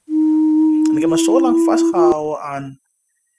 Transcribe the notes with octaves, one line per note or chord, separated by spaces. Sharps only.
D#4
E4
F4